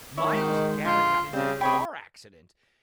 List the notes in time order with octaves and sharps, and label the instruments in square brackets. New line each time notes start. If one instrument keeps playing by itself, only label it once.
[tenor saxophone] D#3 [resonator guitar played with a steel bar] E4 [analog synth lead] C#5
[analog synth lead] G#3 [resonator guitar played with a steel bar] C4 F#4
[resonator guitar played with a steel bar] A#2 D3 F3 [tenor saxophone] F4
[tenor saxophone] C#3 [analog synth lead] G3 [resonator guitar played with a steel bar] C4
[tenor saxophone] C3 [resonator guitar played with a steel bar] G#4 C#5 G5 [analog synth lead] B5